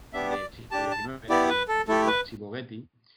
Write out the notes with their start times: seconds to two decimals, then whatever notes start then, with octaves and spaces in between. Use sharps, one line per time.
0.13 B3 D4 G4 E5
0.32 D5
0.71 D4 G4 A5
0.91 A5
1.29 B3 E4 G4 D5
1.49 B4
1.68 A4
1.88 A3 E4 G4 A4
2.07 B4